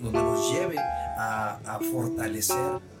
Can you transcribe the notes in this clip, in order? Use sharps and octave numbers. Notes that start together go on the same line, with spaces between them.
F4 G4 E5 A5 C#6 D6
F5 G5 G#5
E4
F#4 C#5 G5 A#5 C#6 E6